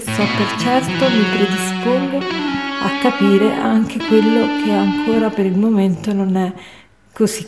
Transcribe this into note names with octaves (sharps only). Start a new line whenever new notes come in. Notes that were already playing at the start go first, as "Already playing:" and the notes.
A2
C#3
B2
A2
E3
F#3
E3
F#3
F#4
E4
D4
C#4
E4
D4